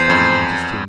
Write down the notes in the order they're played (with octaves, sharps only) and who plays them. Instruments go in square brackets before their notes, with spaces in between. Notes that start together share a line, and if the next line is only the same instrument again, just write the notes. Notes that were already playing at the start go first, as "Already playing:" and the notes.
Already playing: [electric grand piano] E2 [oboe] C5
[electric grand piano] F2